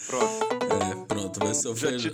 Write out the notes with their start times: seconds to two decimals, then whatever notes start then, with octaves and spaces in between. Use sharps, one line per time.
0.21 A3 A4
0.41 A4
0.50 B3 B4
0.61 B3 B4
0.71 A3 A4
0.81 F#3 F#4
1.11 E3 E4
1.41 D3 D4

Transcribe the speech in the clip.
Pronto. É, pronto, vai ser o feijão.